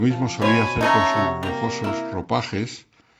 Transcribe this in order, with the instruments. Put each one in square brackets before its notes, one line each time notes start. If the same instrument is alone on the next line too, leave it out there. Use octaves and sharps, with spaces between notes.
[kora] F3
[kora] B2 B3 F#4 [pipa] C5 C#5 [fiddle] G#5 B5
[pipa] F#3 A3 D#4 [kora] C#4 B4 D#5 [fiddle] C#5 A#5
[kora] C3 F#4
[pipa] G3 [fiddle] A#3
[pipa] E4 [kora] A#4